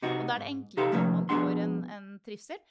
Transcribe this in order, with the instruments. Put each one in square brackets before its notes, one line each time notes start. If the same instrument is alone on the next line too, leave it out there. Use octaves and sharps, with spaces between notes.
[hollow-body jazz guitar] C3 D#4 F#4
G#2
C3 D#4 G4 A4 F5 C6
C3 D#3 F3 A3 A#3 C#4
F2 B2 G#3 D4 F#5 C6